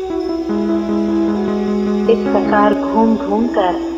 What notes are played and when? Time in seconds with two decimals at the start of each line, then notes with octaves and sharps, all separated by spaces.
0.10 E4
0.29 E4
0.49 G#3
0.69 E4
0.89 G#3
1.08 E4
1.28 G#3
1.48 G#3
1.68 G#3
1.86 G#3
2.06 G#3
2.26 C#4
2.46 G#3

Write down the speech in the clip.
इस प्रकार घूम घूम कर